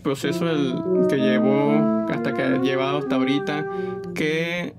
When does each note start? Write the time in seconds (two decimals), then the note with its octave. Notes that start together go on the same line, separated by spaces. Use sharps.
0.22 F3 E4
0.40 F#4
0.46 F4
0.55 F3
0.66 F4
0.70 E4
0.86 F#3
0.94 D#4
1.17 A3 D#4
1.65 A3 E4
2.12 A#3 F4
2.43 C4
2.59 F#4
2.75 C#4
2.99 G#4
3.06 C4 G4
3.38 G3
3.70 F#3
4.02 F3